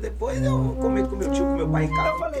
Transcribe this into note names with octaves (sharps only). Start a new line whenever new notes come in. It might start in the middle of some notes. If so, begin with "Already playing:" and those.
C3
C4
C#4
D#3
C6